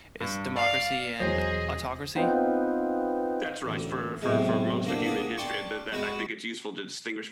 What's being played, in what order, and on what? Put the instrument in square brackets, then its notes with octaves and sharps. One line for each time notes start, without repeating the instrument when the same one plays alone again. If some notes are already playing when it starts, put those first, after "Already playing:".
[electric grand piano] G2
[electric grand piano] D5 [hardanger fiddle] F5
[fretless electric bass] E1 E2 F#3 [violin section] G#4 [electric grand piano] C5 [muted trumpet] D#5
[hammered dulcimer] B3 C4 D#4 F4
[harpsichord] A1 D2
B1 A2 C3 G#3
D3 A#3 C4 D4
A#3 B3 D4 G#4
D5 G5 A5 C6 C#6
G#3 F#4 B5 C#6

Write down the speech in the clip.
is democracy and autocracy? That's right. For for for most of human history, that, that I think it's useful to distinguish